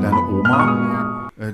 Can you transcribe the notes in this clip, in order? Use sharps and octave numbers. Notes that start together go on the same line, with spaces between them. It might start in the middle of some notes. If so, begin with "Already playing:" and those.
Already playing: F#2 F3 G#3 B3
B5
A#2 G#3 B3 F6
D#6
C#6
D#6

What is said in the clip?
deine Oma, Ja. äh,